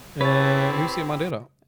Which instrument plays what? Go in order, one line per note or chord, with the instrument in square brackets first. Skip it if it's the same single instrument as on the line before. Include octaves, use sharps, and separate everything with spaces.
[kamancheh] C4 G4 [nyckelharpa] E4 [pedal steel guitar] B4 A5 [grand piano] C#5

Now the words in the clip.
Eh, hur ser man det då?